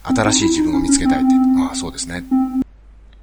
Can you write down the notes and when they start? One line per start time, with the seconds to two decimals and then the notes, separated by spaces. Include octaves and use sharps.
0.09 C4
0.25 D#4
0.41 E4
0.58 D#4
0.73 C#4
0.88 C#4
1.05 C4
2.31 C4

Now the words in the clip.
新しい自分を見つけたいって。ああ、そうですね。